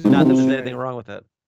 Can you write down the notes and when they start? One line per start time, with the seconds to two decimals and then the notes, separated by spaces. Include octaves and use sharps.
0.04 G#2
0.10 C3
0.15 F#2
0.20 D#3
0.25 C3